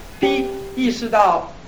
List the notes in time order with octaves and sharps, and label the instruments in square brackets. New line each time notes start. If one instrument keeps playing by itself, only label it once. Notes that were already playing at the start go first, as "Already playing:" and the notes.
[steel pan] G4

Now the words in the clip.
第一意识到